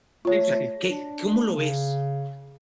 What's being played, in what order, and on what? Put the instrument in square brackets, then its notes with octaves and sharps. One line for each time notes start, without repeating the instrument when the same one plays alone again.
[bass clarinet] A3 [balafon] F4 C#5
[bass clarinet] D4
C#3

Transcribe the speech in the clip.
Sí, sí, sí. ¿qué, ¿Cómo lo ves?